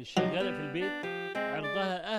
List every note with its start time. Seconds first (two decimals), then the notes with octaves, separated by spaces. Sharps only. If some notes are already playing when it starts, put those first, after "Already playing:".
0.17 F3 F#3 D#4 G4
0.40 G3 B3
0.81 D4
1.03 F3 G4
1.35 G#3 C4
1.63 D5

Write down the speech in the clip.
الشغالة في البيت عرضها